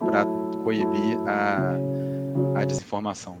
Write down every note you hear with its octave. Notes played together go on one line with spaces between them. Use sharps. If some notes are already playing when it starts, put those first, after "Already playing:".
F#3 A3 E4
F#3 A3 E4
C#3 F#3 C#4
C#3 F#3 C#4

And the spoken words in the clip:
para coibir a, a desinformação.